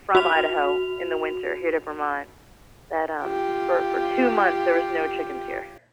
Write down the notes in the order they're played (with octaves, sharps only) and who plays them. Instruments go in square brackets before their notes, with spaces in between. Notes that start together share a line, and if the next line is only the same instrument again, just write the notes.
[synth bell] F#4 F7
[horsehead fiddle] F4 G4